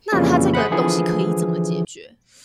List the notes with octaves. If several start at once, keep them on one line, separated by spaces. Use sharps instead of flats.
F2 A#2 C#3 E3 G3 C#4
G#4 C5 D#5 F#5 B5
D3 E3 F3 E4 G#4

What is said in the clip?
那他这个东西可以怎么解决？